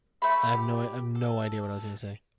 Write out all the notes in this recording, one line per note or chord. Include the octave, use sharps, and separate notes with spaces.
A3 C5 B5
G4
A4